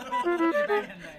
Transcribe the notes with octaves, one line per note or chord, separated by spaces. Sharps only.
B5
F4
E4
D5
G#4